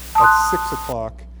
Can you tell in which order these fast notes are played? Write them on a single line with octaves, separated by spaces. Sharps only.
A5 D#6 C6 F#6